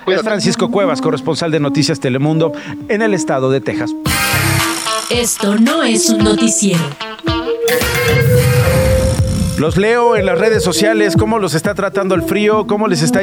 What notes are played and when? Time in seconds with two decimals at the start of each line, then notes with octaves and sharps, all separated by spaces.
0.20 A3
0.43 A#3
0.67 B3
0.80 C#4
0.90 C4
1.60 C#4
2.30 D4
3.01 D#4
3.71 D#4
4.42 E4
5.82 E4
5.92 F4
6.03 E4
7.23 E4
7.46 A#4
7.62 A#4
7.69 B4
7.94 B4
8.04 A#4
8.15 B4
8.28 B4
8.64 C5
10.00 A#4
10.03 B4
10.17 C#5
10.24 C5
10.32 B4
10.40 A#4
10.74 E4
11.93 G4
12.00 F#4
12.08 F4
12.15 E4
12.50 A#3
12.85 B3
12.94 A#3
13.03 B3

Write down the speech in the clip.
Es Francisco Cuevas, corresponsal de Noticias Telemundo en el estado de Texas. Esto no es un noticiero. Los leo en las redes sociales, cómo los está tratando el frío, cómo les está